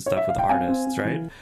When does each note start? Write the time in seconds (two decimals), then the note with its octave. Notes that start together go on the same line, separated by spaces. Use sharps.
0.06 C#5
0.17 E5
0.29 F5
0.39 G5
0.49 C4 F5 G#5
0.68 C4
0.86 C4
1.05 E3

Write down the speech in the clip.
stuff with artists, right?